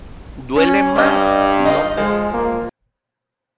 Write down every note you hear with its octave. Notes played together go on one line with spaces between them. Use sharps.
C#4
G2 G3 D#5
D#4 F4 D#5
F3 G#3
A#3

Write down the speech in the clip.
Duele más no pensar.